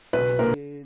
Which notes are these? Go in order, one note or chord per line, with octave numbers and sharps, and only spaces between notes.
B1 B4
A#2 A#4